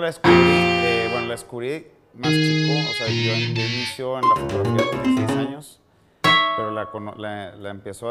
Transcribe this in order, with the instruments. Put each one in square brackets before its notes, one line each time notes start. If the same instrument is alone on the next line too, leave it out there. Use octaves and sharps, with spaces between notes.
[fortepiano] F2 A#2 [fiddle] G4
[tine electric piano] D#3 [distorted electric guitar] G#4
[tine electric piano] A#2 [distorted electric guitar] D#3 A#5
[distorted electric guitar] C#5 A5
[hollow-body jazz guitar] C6
C#2
G2
A#2
C#5
C2
C4
A2
C#3
[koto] C#5 E5